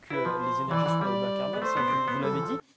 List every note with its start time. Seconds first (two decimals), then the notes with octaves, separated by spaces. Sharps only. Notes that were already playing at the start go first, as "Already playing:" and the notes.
0.10 E4 B4
0.25 F3
0.41 C5
0.71 E3 D5
0.86 E3
1.01 G3 D5
1.53 B3
1.62 A3 C5
1.77 B3
1.88 D4
1.92 C4
2.08 B3
2.23 G3 A4
2.33 E3
2.43 F3